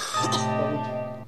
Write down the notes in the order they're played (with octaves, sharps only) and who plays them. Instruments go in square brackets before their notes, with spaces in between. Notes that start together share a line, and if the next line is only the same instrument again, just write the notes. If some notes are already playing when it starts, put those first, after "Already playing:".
[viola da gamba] A2 C3 G4 [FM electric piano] D#5 A5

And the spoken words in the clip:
doncs